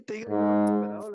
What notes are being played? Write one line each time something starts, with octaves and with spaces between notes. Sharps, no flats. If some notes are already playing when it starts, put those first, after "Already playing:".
G#2